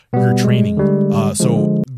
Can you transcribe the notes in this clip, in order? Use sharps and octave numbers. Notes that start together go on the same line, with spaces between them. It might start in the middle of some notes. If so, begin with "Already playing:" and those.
B2 G3 B3
G#3
D3 G3
D3 F3 G#3
G#3